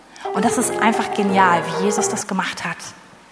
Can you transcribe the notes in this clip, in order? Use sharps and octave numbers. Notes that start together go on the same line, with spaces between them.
G4
A4
G#4
F#1 F#2 C#3 F3 G#4
G#4
G4
G4
F#4
G4
G#4
C2 A#2 G3 A#4
B4
C5
C#5
B4
A#4
G#4
B2 G3 G4
F#4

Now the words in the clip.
Und das ist einfach genial, wie Jesus das gemacht hat.